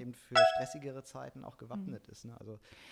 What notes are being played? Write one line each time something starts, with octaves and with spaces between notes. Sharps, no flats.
E5 F#5 G#6 E7